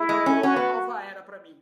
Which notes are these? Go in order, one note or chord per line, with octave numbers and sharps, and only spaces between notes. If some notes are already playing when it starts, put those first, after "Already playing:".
Already playing: E4
G#3
C#4
C#4 F#4
B3